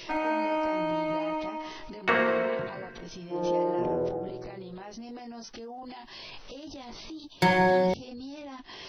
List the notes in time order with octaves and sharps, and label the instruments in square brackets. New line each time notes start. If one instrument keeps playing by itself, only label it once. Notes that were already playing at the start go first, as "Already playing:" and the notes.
[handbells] D4 F#5 [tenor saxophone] D#4
[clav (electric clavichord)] A3 A#3 F#4 [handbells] A#4 C5 E5
[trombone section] D#3 F3
B1 E2 B2
[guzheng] F#3